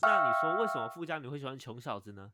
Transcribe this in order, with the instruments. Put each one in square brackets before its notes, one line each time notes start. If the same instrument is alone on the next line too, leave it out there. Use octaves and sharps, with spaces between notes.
[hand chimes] E5 F5 G5 C#6 E6 F6